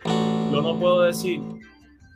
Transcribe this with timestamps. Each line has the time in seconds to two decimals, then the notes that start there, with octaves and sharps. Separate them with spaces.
0.05 A1 D4 F#4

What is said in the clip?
yo no puedo decir